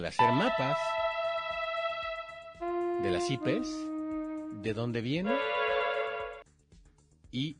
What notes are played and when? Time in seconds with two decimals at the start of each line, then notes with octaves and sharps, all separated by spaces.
0.19 E5 A5 B5
2.61 F4
3.41 D#4
5.26 A4 B4 C#5 D5 F5